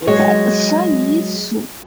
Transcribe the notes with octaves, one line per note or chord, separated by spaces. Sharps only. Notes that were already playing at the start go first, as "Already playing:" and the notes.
F#3 G#3 C#5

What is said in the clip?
Só isso